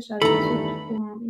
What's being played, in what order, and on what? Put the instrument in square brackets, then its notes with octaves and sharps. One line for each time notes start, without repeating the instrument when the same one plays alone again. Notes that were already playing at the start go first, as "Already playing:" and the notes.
[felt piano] E2 D#3 A3 [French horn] G2 [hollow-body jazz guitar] A4 A#5 [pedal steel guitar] B5